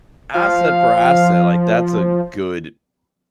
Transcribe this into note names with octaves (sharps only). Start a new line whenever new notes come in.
F3 F5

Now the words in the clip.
asset for asset, like that's a good